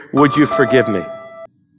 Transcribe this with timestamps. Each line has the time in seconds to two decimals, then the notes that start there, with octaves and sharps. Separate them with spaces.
0.17 D6
0.34 D6
0.51 E5
0.68 E5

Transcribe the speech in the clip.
Would you forgive me?